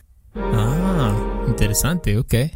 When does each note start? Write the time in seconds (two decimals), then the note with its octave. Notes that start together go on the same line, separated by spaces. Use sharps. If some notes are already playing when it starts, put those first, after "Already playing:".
0.35 F1 A2 C#3 F3 G3 G#3 A#4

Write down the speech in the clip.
Ah, interesante, ok,